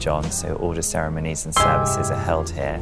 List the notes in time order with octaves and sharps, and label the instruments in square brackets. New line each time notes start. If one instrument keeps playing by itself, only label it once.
[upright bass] G2 C3 [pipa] G#3 C6 [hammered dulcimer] G4 G#5 [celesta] E6